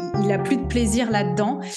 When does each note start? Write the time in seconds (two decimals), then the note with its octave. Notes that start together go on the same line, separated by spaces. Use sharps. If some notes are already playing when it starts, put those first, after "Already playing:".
Already playing: F4
0.14 C#3 G4
0.38 F#3 G4
0.63 D2
0.87 A#3
1.11 C#3 G#4
1.37 F#3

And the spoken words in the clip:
il a plus de plaisir là-dedans.